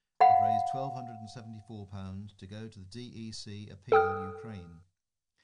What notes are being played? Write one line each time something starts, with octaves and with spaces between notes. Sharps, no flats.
F5 F#5 B5
A4 G5 D#6 F6